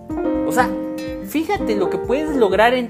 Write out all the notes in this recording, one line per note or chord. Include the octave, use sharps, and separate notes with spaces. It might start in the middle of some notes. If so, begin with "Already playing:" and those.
D#4
F4
C4 D#4
C4 D#4
A4
G4 A#4
G4 A#4
A#4
F4 A4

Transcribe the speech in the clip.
O sea, fíjate lo que puedes lograr en